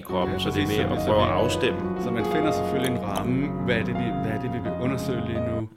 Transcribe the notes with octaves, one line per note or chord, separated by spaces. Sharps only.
F#2 F#4
F#4
F#1
F#1
D#3
F#2 F5
F#1 D#5
F#1 D#5
C#5
D#3
B4
F3 B4
F#2
F#2 F#4
F#4
A#3
F#4
F3 G#4
F5
F#2
D#5
F#2 D#5
A#3
F#2
G#1
F#3
C#3
F#2
G#1
F#3 F5
C#3
C#3
F2
F2 D#5
G#3
C#3
F2
F2 D#5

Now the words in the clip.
kroppen, ja, så det er med at prøve vi, at afstemme. Så man finder selvfølgelig en ramme, hvad er det, vi, hvad er det, vi vil undersøge lige nu,